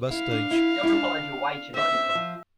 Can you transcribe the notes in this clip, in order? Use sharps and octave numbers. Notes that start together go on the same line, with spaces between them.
E4 F5
D4
E4
E4
D4
C4 E5
C4
F3